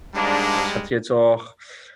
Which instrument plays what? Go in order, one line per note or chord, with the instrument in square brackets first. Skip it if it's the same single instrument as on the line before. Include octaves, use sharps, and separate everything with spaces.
[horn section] G#2 A#3 D4 [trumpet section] G3 G#3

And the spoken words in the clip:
ich hatte jetzt auch